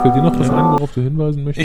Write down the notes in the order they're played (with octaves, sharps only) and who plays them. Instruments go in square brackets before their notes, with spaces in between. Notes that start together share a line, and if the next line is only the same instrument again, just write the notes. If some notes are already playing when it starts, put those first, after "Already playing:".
Already playing: [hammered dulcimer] B2 G3 B3
A2 F3 D4